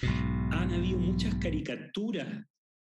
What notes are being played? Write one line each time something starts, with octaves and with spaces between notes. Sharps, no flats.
B1 G#2 B2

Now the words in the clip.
Han habido muchas caricaturas